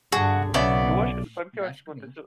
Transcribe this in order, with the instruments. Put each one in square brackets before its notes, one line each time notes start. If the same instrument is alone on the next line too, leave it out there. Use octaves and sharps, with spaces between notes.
[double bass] G2 [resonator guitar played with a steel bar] D3 G#4 [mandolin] F#4
[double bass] B1 [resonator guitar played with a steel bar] C#3 B3 E5 [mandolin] D5